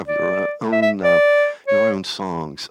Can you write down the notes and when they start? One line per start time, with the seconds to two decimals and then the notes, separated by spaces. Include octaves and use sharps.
0.08 D5
0.72 E5
0.82 E5
1.04 D5
1.68 C#5